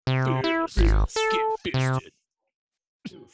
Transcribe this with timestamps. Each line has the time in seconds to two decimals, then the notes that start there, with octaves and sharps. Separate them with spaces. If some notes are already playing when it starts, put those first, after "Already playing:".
0.07 C3
0.44 E4
0.77 G#1
1.16 A4
1.74 C3